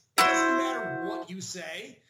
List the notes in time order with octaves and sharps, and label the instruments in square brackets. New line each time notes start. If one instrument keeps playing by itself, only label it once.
[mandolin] E4 F#4 C5